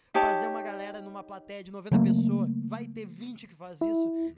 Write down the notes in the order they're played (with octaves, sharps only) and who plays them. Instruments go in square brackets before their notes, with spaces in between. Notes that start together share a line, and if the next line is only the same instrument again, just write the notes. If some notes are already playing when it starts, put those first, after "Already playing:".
[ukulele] D#4 G4 C#5 A5
[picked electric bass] C#3 F#3 A3 A#3
[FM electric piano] E4